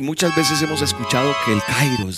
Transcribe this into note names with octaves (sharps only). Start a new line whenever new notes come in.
G5 C#6 E6 G6 G#6
F#2 G#3 G#4
C#5 E5 B5 C6 D#6
A5 G6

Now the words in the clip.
muchas veces hemos escuchado que el Kairos